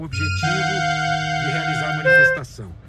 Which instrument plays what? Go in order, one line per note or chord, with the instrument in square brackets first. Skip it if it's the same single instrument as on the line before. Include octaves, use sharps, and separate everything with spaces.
[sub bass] F#2 [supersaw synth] F6 D#7
[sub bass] D#3 [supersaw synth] F5 F#5 G6
[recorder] C5